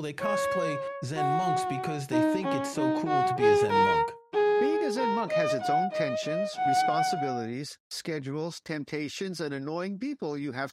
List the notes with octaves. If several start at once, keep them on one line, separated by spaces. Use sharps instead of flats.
C#5
F#4
D#4
C#4
D#4
F#4
G#4
A#4
G#4
A#4
D#5
F#5
D#5
D#5
F#5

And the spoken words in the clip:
they cosplay Zen monks because they think it's so cool to be a Zen monk. Being a Zen monk has its own tensions, responsibilities, schedules, temptations, and annoying people you have